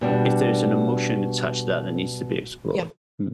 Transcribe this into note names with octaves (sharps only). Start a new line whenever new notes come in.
B2 G3 D4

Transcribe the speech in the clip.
if there's an emotion attached to that that needs to be explored. Yeah, hmm.